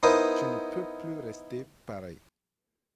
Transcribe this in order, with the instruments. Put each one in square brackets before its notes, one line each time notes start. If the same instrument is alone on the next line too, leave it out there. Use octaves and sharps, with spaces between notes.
[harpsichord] B3 D#4 E4 A#4 C5